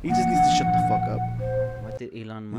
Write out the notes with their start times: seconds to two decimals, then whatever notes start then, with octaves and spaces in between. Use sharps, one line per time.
0.10 B2 E3 A#3 F#5
0.33 E3 F3 D4
0.66 A#2 F3
1.40 C5